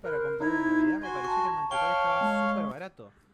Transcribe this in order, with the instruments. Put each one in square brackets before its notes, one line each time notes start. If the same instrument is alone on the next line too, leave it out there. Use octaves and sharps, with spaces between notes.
[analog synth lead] A#4 [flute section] C5 B5 F#6
[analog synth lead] D#4 [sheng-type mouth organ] E4 [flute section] C5 A#5 G#6
[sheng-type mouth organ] F#4 G#5 [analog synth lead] C6
[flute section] A5 A#5 [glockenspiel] C#6
[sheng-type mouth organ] C#5 F5 [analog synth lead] G5 [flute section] A5 [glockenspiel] C#6 G7
[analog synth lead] G#3